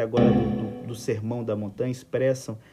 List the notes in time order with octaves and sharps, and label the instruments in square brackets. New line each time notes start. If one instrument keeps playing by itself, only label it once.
[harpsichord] C#2 B2